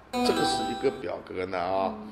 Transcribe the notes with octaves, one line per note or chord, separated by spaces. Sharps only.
B3
E4
G4